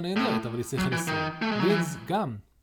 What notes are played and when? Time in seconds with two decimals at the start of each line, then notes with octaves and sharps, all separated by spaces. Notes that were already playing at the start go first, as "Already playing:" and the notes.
0.16 A2
0.78 F#3
0.92 E3
1.07 D#3
1.42 A3
1.51 G#3
1.60 F#3
1.69 E3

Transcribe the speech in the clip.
נהדרת, אבל היא הצליחה לשרוד. לידס גם